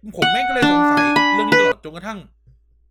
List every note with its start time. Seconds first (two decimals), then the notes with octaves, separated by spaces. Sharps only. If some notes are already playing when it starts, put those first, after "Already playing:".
0.22 F#5
0.62 D4
0.97 G#5
1.16 B5
1.52 B4